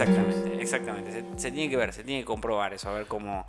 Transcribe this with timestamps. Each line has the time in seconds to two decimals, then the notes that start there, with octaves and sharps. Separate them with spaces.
0.06 F#3 G3 F4 A#4 C#5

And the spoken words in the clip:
Exactamente, exactamente. Se, se tiene que ver, se tiene que comprobar eso, a ver cómo.